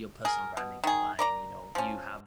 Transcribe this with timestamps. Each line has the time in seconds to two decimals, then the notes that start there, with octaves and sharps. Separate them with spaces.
0.25 G#4 A#4
0.57 B2
0.84 D#3 G#4
1.19 A#4 D5 A#5
1.75 F3 C#4